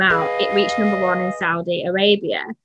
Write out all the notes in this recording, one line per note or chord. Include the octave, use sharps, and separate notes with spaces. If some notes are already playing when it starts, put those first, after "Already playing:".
G#4 B4 D#5 F5